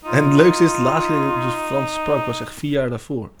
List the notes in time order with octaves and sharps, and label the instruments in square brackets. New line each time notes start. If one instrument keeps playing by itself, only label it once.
[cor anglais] D#4 [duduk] F4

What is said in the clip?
En het leukste is, de laatste keer dat ik dus Frans sprak, was echt vier jaar daarvoor.